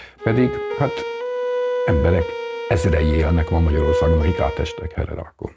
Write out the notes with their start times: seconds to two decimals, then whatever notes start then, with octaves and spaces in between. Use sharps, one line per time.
0.21 G#4
0.70 A#4
1.21 B4
2.20 A#4
2.69 B4
3.19 A#4
3.70 B4
4.20 A#4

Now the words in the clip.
pedig hát emberek ezrei élnek ma Magyarországon, akik átestek hererákon.